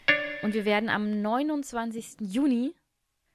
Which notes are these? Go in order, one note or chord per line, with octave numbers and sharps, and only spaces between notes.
D4 C#5